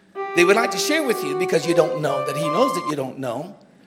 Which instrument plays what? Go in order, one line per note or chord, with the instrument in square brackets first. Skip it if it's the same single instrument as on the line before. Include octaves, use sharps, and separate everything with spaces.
[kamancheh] G4
G4
F#4
C5
D5
C6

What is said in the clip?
They would like to share with you because you don't know that He knows that you don't know,